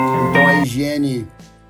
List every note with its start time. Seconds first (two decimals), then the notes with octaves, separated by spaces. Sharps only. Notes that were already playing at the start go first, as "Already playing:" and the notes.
Already playing: C3 C5
0.14 F2
0.35 F3 A#4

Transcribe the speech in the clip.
Então, a higiene